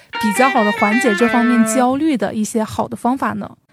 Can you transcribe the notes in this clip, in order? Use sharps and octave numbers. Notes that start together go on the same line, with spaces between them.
A#4
G4
A#4
A4
G4
F4
A3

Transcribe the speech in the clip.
比较好的缓解这方面焦虑的一些好的方法呢？